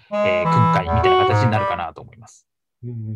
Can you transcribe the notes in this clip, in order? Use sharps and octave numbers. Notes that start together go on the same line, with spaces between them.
G#3
E3
E2
F#4
G#2
G3